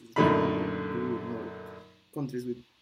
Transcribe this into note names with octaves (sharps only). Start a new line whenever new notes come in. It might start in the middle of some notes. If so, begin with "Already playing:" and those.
F#2 A#2 D3 A3 D#4 B5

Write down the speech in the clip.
it's very poorly in Peru and other countries with